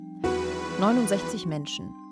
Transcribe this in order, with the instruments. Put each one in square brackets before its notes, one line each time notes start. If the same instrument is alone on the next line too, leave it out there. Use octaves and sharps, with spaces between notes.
[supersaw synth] E2 B4 [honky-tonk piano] F#4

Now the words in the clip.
69 Menschen,